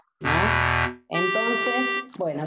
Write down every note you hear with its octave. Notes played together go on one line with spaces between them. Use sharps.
E2 B2
G4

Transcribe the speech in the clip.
¿no? Entonces, bueno,